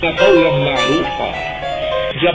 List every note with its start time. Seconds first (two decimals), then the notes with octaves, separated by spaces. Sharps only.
0.17 C5 F6
0.28 F6
0.37 B5
0.46 A#5
0.76 D5
1.04 G#5
1.33 E5 F#5
1.62 C#5 F5
1.72 D#5
1.82 D#5
1.91 C5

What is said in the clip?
قولا معروفا۔ جب